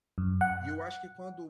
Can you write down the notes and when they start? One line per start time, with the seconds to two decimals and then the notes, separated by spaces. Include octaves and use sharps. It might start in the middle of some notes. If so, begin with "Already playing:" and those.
0.18 F#2
0.41 F#5